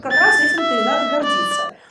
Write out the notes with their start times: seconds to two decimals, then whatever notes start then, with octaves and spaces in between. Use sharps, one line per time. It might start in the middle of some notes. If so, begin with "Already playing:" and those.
0.12 A6
0.61 E5
1.23 D5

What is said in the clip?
как раз этим-то и надо гордиться.